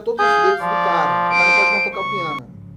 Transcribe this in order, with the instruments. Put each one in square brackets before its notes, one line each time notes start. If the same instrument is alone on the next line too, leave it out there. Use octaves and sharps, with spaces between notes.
[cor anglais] G#4 [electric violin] F5 G6
[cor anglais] F3 [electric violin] D5
[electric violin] C5 D7
C#6